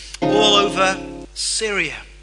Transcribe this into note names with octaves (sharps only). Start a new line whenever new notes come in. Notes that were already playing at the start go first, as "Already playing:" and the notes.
C#3 F3 D#4 A#5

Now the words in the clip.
all over Syria.